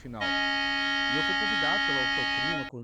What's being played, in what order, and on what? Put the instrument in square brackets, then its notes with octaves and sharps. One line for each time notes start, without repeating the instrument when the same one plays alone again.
[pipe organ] C#4 D#5